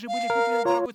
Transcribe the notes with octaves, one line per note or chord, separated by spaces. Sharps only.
F5
A#4
F4 C#5 A#5